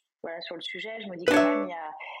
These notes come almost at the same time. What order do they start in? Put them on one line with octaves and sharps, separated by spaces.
B4 D4 C#5 E5